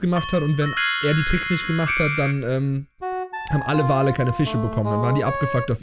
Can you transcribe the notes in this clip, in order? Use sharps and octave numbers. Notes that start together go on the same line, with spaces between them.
C#6 A6 G7
E6 A#6
F6 F#6 G#6 C7 D#7 F#7
F#6 C7 D#7
D6 G6 C#7 D7
F#4
A5
G#5
F4
F4
A3
G#3
C#5